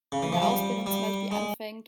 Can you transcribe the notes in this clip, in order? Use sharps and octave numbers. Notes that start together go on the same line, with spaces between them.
C#3
E3
F3
G3
G3
G#3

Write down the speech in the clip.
eine Ausbildung zum Beispiel anfängt